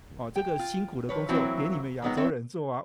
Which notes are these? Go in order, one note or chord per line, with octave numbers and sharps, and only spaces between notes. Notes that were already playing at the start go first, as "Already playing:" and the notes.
G5
F4
F3 B4 C#5
E3 F#3 A#3 C4 E4
D#3 F#3 G#3 B3 D#4
G3 C4 C#5 E5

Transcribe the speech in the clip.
哦，这个辛苦的工作给你们亚洲人做啊。